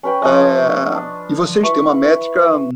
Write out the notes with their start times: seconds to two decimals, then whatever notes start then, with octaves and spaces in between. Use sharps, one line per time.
0.03 C#4 B4 G5
0.22 F3 C#4 D#5 G#5
0.95 D4
1.63 E4 B4 C#6